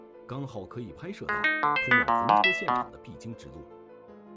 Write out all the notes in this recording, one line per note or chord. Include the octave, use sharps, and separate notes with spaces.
G#3
D#4
D3
C5
B3
A#2
G#2
E5
B2